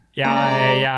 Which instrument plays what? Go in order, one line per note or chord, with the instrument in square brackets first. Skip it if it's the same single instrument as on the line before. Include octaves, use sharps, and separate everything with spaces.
[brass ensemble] G#3 D5 [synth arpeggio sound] A#3 C#4 [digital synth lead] A#5